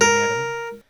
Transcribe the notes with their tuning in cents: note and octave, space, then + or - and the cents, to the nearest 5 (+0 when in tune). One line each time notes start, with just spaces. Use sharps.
A#4 +0